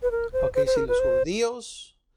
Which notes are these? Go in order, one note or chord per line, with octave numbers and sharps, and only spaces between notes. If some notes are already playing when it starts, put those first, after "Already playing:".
B4
A#4
C5
C5
C5
A#4
B4
C5